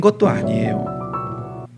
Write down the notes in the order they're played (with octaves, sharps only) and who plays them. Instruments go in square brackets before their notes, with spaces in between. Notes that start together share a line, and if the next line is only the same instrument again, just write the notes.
[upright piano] C#2 B2 F#3 D5
C#5 E5
D5 F#5
E6
D6
C#6 E6